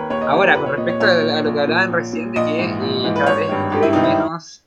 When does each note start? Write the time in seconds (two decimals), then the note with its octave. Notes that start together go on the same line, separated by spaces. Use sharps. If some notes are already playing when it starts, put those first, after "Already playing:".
Already playing: D#2 D#3 A#4 B4 C#5
0.10 D#2 C#5
0.21 D#5
0.32 D#3 G4
0.44 A#4
0.55 A#1 B4
0.66 C#5
0.77 A#2 D#5
0.89 C#5
1.00 A#1 C#5
1.23 A#2
1.46 A#1
1.68 A#2
1.91 A#1
2.13 A#2
2.36 A#1 D#5
2.59 G#2 E3
2.81 A#1
3.04 G#2 E3
3.16 B4
3.26 G#1 C#5
3.49 G2 D#3
3.72 G#1 G4
3.83 E4
3.93 G2 D#3 D#4
4.03 E4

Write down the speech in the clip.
Ahora, con respecto a, lo que hablaban recién de que eh, cada vez queden menos